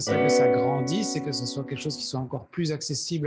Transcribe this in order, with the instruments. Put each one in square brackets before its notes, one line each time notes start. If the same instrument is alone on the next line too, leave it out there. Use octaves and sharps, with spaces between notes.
[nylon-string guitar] A3 B3 C#4 F#4 B4 D5